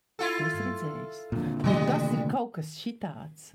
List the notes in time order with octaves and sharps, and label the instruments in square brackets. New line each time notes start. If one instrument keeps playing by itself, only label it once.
[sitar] E4 F4 A4
[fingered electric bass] A#2 D3
[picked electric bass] C3 D#3 A3 [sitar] F3 G3 D#5